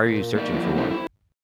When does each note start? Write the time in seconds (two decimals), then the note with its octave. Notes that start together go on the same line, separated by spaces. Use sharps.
0.06 A#2
0.35 A#3 D#4 D5
0.52 F3 F#3 A#3 E4
0.76 A#3 C4 D#4 G4 A4 C5
0.91 E4